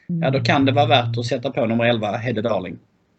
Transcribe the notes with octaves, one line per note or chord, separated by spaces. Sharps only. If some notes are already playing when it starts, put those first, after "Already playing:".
F3
E3
C3
A#2
A#2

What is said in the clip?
ja, då kan det vara värt att sätta på nummer 11 Hedde Darling.